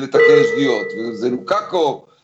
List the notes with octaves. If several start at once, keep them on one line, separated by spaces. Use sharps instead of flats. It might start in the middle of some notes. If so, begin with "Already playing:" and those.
A4 A#4 B6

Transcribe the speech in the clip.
לתקן שגיאות. וזה לוקאקו,